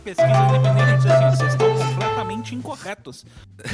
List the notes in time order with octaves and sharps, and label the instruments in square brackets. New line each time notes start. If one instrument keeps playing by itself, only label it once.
[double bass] C3 [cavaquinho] E4
[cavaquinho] G4
C5
E5
D5
E5
[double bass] C3 [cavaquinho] D5
[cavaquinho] A4
A4
[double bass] A2 [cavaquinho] A4